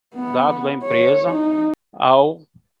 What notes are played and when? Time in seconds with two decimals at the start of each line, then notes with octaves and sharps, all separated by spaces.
0.15 B3
0.83 C#5
1.29 D#4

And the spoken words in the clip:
dado da empresa ao